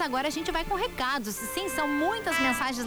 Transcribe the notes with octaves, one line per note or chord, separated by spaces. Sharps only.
C5
E4